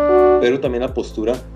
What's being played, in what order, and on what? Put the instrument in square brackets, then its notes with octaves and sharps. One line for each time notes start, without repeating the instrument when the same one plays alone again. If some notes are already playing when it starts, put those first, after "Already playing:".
Already playing: [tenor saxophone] D4
[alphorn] F#4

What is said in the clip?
pero también la postura